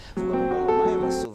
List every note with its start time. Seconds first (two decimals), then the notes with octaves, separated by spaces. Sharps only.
0.17 F#3
0.33 C4
0.51 F#4
0.68 A4
0.85 F#3
1.02 C4